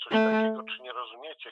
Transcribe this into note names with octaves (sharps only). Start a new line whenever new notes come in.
A3